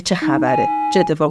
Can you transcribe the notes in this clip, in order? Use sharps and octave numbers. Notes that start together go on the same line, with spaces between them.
D#4
G#5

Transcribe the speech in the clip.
چه خبره چه اتفاق